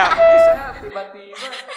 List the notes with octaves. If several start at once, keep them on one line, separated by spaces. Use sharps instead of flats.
E5